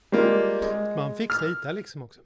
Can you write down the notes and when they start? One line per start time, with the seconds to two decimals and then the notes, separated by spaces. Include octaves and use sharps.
0.12 G3 G#3 A#3 F4
0.62 G#3
1.30 F6